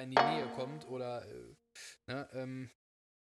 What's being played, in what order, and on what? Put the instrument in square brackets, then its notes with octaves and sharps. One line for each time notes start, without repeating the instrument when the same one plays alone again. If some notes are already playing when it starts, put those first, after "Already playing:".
[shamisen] A#3 F#4